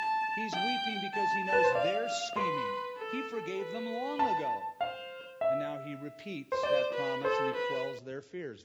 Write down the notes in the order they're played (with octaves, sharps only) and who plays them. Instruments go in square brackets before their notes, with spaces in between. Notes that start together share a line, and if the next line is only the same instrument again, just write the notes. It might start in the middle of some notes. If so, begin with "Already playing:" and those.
Already playing: [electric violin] A5
G5
A5
A5
[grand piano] B4
C5
[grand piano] D5 [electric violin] F5
[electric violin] F5
[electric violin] B4 [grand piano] C6
[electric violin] A4
B4
[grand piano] A5
[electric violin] C5 [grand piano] F5
[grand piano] E5
C5
[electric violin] C5 [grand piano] D5
[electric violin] B4
[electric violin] A4 [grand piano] C5
[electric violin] B4